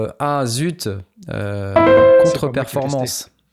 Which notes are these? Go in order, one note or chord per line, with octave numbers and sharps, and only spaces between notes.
E4
C5
C5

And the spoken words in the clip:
ah zut, contre-performance.